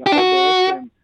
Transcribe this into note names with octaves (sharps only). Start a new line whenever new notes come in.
G4
D4
F#4